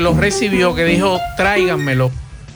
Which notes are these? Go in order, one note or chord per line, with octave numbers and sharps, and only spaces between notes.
D#2
G4
B3
G2
F5
F#4
A#6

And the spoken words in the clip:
lo recibió, que dijo, tráiganmelo,